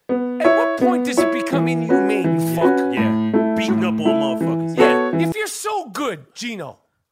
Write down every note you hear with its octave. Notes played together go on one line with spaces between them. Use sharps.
B3
E4 C#5 E5
B3
E4 C#5 E5
E3
C#4 F#4 B4
E3
C#4 F#4 B4
A2
A3 E4
A2
A3 E4
E3
B3 F#4 A4 C#5
E3